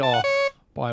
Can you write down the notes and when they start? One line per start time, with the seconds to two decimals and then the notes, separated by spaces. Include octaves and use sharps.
0.03 A5
0.13 F#5
0.24 C#5